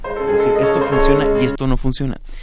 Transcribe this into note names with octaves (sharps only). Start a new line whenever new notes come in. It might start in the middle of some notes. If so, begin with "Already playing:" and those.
G#3 C5
C#3 A4
G#4
G#3
A4
C#3
D#5
G#3 A4 C#5
C#3 C5
G#3 A4 C#5
C#3
G#3
C#3